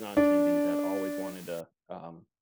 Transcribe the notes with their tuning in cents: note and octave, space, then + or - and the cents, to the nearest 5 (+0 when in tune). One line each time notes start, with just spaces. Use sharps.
D4 -15